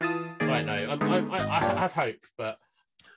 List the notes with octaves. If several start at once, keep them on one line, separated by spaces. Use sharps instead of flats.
E3 F4 A5 D#6
D#3 A#3 G#4 D5
D3 G#3 A3 B3 D#4
G#1 D#5
G2 A#2 D4 F4 G4 C#5